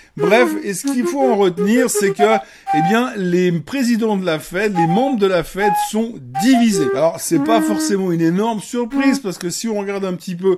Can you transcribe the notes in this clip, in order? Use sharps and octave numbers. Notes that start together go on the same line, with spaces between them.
G#4
G4
F4
D#4
C#4
F4
G4
G#4
A#4
G#4
G4
F5
G5
G5
G#5
G5
G#5
G5
F5
G4
C#4
D#4
C#4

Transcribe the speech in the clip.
Bref, et ce qu'il faut en retenir, c'est que, eh bien, les présidents de la Fed, les membres de la Fed sont divisés. Alors c'est pas forcément une énorme surprise parce que si on regarde un petit peu